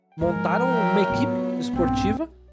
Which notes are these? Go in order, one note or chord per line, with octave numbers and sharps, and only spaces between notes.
G#2 F3 G#3 A#4
F#3 E5 G5
A2 B3 F4
A#1 G2 C4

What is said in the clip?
montaram uma equipe esportiva.